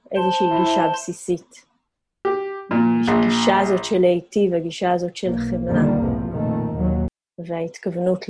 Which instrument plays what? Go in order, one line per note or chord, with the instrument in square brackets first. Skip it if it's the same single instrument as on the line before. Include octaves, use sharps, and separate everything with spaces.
[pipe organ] C5 A5 C6
[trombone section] E4
[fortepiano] G4
A#2
A#1
[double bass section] B1 A#3
F2 B2 D3 D#3 G3 A#3
B1 E2 G#2 C3 F3
F2 A#2 D#3 A3
D#2 A#2 F#3